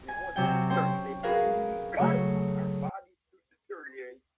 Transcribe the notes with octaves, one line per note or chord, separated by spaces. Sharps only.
G#5
C3 F#3 G5
C#4 C5 G5 C6
F#4 G#4 A#4 B4 F5
C#3 F#3 A3